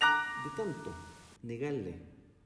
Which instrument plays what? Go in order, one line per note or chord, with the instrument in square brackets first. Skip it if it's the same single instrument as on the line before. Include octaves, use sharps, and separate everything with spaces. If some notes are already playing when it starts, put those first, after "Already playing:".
[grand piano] A#5 D6 F#6 A#6 F7